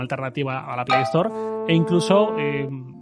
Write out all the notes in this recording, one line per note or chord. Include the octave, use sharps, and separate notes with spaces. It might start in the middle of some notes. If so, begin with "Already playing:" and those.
E5 G5 D#6
A3